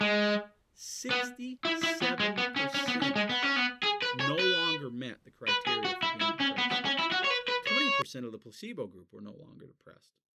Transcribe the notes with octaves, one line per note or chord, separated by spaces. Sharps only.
G#3
B3
E4
E4
B3
G#3
B3
C#4
C#4
B3
C#4
G#3
B3
C#4
B3
G#4
B4
C#5
B4
B4
G#4
F#4
E4
E4
C#4
B3
B3
C#4
E4
F#4
C#5
B4
B4
C#5